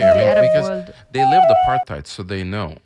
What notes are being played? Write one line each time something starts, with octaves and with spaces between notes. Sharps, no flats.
E5
D#5
C5
D#5
G5
F#5
E5
F#5